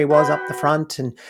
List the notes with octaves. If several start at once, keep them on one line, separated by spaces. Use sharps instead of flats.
F#4 B4 G5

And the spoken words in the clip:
he was up the front, and